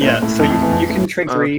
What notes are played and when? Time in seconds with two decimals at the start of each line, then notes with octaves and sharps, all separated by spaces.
0.02 A2
0.06 A#2
0.22 A2
0.39 F2
0.50 F2
0.62 E2
0.73 F2
0.89 A2